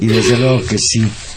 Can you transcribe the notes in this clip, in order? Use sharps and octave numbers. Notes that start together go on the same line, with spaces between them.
G#4
F#4
F#4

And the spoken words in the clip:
Y desde luego que sí,